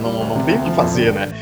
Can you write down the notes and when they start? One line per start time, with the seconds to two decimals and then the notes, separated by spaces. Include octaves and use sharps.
0.04 G3
0.21 D2
0.35 C3
0.50 D2
0.65 F3
0.79 F2
0.95 D3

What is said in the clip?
Não, não tem o que fazer, né?